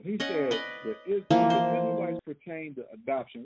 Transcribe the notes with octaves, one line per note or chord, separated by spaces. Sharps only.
C#4 D#5 F#5
B4 D5 D#5
E3 F3 A#3
C5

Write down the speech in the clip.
He said that is to the Israelites pertain to adoption.